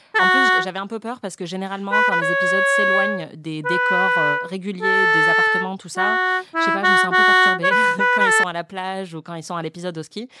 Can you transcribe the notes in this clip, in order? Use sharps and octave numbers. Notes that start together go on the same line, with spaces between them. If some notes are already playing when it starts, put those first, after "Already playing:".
A4
F#4
B4
B4
C#5
B4
A4
F#4
E4
F#4
F#4
C#5
B4
B4
B4
A4